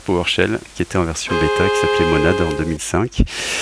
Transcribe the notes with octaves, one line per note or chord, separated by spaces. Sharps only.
G#4 C5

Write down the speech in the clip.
PowerShell, qui était en version bêta, qui s'appelait Monad en 2005.